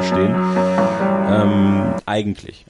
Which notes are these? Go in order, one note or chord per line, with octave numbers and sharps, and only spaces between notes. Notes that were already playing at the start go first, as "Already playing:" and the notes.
Already playing: F#2
F#2
F#3
F#2
A1
G3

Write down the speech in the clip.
stehen. Ähm, eigentlich.